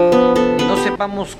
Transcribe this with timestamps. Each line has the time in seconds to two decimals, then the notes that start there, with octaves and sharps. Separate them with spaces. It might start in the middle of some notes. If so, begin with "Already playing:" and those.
Already playing: F3 D4
0.12 B3
0.36 B3 A4
0.59 B3 B4
0.77 G4